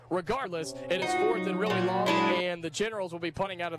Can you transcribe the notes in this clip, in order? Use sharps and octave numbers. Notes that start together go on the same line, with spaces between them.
C3 C#4
G#2 D#4 F4 F#4
F#3
A#2 F#4
G#3 D4 E4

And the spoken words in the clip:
Regardless, it is fourth and really long, and the Generals will be punting out of